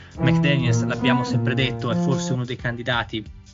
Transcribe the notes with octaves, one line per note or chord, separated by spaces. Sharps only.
E3
A#2
B3
A#2
F3